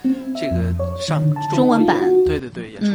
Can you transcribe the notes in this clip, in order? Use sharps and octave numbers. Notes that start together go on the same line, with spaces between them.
C4
E5
F2
C#5
D#3
D3
A5
D#4
F4
F#4
D#2